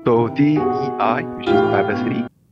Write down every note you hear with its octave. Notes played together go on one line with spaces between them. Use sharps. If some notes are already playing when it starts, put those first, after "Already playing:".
Already playing: E4
C3 D#3
B2 F#4 G#4
B2
A2 E3 F4 G4
B2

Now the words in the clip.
So DEI, which is diversity,